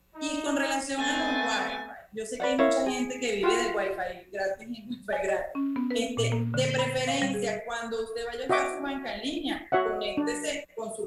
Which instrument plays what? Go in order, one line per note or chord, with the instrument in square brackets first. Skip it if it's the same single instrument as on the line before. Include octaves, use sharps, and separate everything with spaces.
[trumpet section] D#4
[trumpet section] A3 B3 [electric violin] C4 [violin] G#5 A6
[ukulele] B4 D5 F#5
E4 A#4 C#5 F5
G#4
F4 F#4 G5
[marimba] G#5
D#5
C#4
B3
B4
A#2
A#3
D3
B5
F5
G3
G#4
[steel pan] F#4 D#5 E5 G5 D6
F#4 C#5 E5 F#5
D4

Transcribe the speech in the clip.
Y con relación a los Wi-Fi, yo sé que hay mucha gente que vive de Wi-Fi gratis y Wi-Fi gratis. Este, de preferencia, cuando usted vaya a usar su banca en línea, conéctese con su